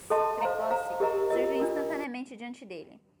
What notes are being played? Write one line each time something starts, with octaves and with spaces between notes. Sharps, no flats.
A4 D#5 A5 C6
C5 F5 A#5
C5 F5 A#5
G4 A#4 D#5 A#5
F4 A#4 D#5
D4 F4 A#4